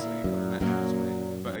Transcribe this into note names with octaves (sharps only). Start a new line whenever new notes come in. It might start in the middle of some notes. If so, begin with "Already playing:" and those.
Already playing: A#2 A#3 E4
F#2
F#2 A#2 F#3 A#3